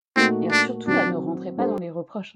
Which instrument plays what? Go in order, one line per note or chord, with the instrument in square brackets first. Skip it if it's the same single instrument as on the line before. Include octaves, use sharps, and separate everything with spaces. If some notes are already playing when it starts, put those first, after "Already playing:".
[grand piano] A#2 A3 D#4 F#4 A#4 [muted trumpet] C4
[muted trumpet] D4
[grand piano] D#3 F#3 C4 [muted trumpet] D4
[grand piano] G3 D4 A4 C5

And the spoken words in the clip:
Et alors surtout là, ne rentrez pas dans les reproches.